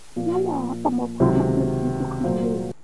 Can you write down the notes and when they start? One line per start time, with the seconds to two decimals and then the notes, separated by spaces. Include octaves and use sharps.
0.16 A#2 F3 A#3 F4
1.20 C#2 C3 D#3 F#3
2.24 A#2 F#3 A#3 F4 C5